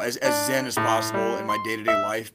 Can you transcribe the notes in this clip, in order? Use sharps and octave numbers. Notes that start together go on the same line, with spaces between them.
D4
A2
G3
C6
E5